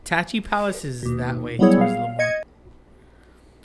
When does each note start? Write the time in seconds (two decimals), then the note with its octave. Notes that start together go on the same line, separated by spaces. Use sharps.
1.03 D#2 B2
1.59 F#3 G3 B3 E4 G#4 C#5
1.81 F5
2.19 D#5 G#6 C#7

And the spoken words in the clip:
Tachi Palace is that way towards Lemoore.